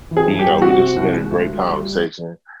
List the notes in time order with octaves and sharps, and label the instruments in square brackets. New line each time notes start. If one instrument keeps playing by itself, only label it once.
[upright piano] E3
G#4
G2
G4
G3
C3 F#4
C3
C2
G#3
D2
G3
G3
G3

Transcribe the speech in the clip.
you know, this has been a great conversation